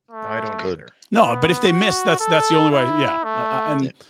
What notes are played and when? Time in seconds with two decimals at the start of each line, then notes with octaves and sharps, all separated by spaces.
0.11 A3
1.15 B3
1.68 F#4
2.20 A4
2.71 E4
3.24 A3